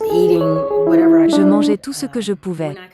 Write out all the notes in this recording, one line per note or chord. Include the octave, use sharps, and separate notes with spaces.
A4
G#4
C#5
C#5
G#4
E4
E4
D4